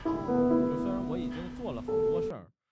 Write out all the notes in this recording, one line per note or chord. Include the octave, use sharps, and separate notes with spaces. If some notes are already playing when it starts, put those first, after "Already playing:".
E4
B3
E4
A4